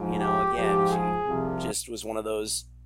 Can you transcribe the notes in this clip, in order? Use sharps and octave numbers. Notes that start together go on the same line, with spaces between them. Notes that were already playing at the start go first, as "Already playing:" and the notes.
Already playing: G#2 F3
G4
G#2 F3 G4
G#4
C2 C3 F3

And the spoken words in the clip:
You know, again, she just was one of those